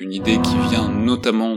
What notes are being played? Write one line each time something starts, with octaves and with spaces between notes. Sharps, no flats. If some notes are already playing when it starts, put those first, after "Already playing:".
G#1 F2 B3